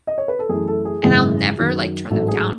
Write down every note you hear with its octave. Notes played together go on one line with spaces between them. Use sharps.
D#5
C#5
B4
A4
F#2 E3 A3 G#4
A4
G#4
G#1 F#2 C#3 E3 G#3 G#4
F#2 D#3 F#3
A1 G#2 F#3 A3 A4
G#4